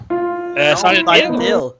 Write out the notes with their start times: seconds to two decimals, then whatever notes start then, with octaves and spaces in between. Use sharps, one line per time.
0.10 F4
0.90 E4
1.10 D#4
1.29 B3
1.39 A#3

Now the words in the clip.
euh, Non, Silent Silent Hill? Hill.